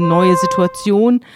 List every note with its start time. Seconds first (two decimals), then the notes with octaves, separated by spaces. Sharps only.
0.01 C5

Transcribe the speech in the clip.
neue Situation